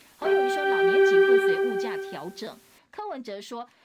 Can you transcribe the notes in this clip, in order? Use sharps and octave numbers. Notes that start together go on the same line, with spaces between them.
G4 G5